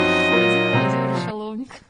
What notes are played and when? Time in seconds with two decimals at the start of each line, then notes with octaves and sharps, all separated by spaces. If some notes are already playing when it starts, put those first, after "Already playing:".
Already playing: F#2 F3 C4 D#4 F#4 D#5
0.32 A#2 F#3 A#3 F4
0.73 C3 F#3 C4
1.15 A#2 F3